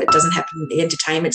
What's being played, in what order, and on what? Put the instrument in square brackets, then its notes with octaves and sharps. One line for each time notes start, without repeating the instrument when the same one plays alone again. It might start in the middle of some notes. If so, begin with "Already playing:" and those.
[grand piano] E6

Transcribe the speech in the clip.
It doesn't happen. The entertainment